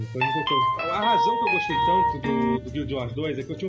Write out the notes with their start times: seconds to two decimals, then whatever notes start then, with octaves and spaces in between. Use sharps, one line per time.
0.21 A5
0.47 C6
0.79 E5
1.02 A#4
1.47 G#5
1.70 A#4
2.24 A#3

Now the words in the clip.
Foi o único que eu... A razão que eu gostei tanto do, do Guild Wars 2 é que eu tinha